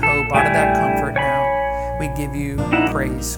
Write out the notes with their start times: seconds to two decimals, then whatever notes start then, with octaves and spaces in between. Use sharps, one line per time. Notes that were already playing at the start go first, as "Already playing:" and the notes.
0.03 A4
0.34 G3 A3 E4 G#5
1.16 C#5 G#5 B5
2.73 D#4 E4 F#4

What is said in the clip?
hope, out of that comfort now, we give you praise,